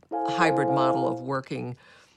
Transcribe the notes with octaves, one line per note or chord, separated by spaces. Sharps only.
E4 A4 C5 F5 G#5
E4 A4 C5 F5 G#5
E4 A4 C5 F5 G#5